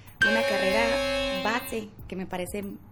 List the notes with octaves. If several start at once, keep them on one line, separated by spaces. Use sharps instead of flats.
C4 C#5 G#5 G6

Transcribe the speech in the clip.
una carrera base que me parece